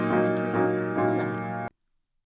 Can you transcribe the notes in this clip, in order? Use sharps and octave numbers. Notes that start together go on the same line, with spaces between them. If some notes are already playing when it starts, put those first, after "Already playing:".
Already playing: A#2 F#3 A#3 D#4
A#2 F#3 A#3 D#4
A#2 F#3 A#3 D#4
A#2 F#3 A#3 D#4